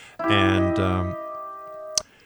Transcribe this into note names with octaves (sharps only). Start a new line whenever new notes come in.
E4 G4
D#5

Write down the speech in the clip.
And um,